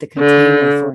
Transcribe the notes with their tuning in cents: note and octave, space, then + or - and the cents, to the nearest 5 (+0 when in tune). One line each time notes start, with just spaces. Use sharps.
D3 -30